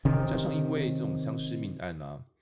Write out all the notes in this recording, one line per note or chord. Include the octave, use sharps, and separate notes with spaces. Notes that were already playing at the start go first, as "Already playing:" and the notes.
C3 D#3 C#4